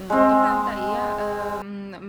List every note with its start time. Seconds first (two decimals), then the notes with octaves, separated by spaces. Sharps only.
0.10 G#3 C4